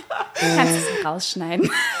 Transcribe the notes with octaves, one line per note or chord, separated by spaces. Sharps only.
E3